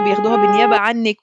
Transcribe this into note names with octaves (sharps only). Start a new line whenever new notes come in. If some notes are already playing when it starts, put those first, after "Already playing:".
Already playing: G#4
G#4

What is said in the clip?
بياخدوها بالنيابة عنك